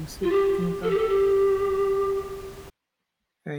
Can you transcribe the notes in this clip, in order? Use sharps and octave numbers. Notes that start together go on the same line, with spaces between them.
F4
G4
A4
G4
A4
G4